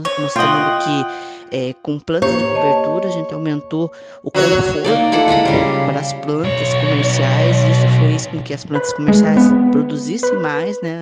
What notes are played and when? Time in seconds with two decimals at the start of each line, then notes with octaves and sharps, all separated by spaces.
0.05 C#5
0.36 F4 D#5 F#5 G5
2.22 A#3 G4 C5 C#5
2.55 D#5 A5
4.35 F#3 F#4 C#5
4.84 A#3 D#4 D5
5.12 E4 F4 A4 F#5
5.28 G#3 F4 A#5 B5
5.45 C#3 G3
6.44 B1 C#5
8.75 B4
9.08 G#3
9.37 B3
10.23 B4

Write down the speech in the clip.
mostrando que é, com plantas de cobertura a gente aumentou o conforto para as plantas comerciais e isso fez com que as plantas comerciais produzissem mais, né?